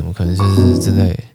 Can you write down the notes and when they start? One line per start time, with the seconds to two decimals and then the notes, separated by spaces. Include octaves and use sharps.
0.25 F3
0.39 C#6
0.57 F#2 B2
0.71 E3 C#4
0.88 D#2